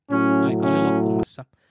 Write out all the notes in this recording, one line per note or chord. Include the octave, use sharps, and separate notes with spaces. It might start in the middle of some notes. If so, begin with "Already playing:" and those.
A2 F#3 C#4
C#4